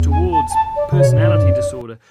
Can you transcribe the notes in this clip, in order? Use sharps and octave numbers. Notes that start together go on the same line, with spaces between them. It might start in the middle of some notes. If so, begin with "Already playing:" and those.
Already playing: E2
G#5
A5
G#5
A5
D5
C#3
C#5
B2
A2 D5
G#2
F#2